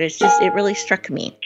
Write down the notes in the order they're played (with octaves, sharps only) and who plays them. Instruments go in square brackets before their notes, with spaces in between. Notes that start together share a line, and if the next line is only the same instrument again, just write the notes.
[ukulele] A#4 G#5